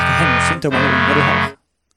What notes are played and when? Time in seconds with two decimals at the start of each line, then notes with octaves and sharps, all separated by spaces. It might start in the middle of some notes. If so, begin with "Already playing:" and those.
Already playing: F2 C3 F3
0.23 B4
0.70 F#2 C#3 F#3 A3 C5
1.16 C#5